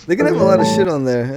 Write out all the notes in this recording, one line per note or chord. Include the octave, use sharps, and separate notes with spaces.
E3 A4
A2 C#5
G3 A5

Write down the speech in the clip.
They're gonna have a lot of shit on there.